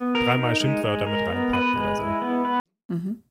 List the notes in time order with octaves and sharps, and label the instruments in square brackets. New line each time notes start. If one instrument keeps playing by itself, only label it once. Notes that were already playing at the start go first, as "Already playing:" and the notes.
Already playing: [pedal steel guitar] B3
A#4
D#4
G#3
G#3
A#4
B3
B4
G#3
E4
B3
B4